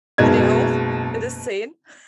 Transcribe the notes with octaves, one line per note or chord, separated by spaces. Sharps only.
F#1 B2 G#3 D#4 G#6